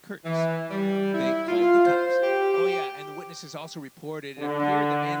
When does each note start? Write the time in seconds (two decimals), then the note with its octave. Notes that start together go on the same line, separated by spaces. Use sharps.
0.24 E3
0.70 G3
1.13 E4
1.48 F4
1.86 C5
2.22 G4
2.54 G4
4.38 D3